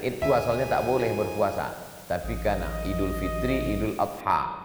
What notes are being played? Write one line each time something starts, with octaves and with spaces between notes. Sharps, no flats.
D2 D3 D#3 E5 G#5
F3 D#4 F4
A1 D#5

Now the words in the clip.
Id itu asalnya tak boleh berpuasa. Tapi karena Idul Fitri Idul Adha.